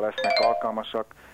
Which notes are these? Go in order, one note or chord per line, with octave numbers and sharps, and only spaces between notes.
C5
F5
E5
D#5
F5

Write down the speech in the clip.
lesznek alkalmasak,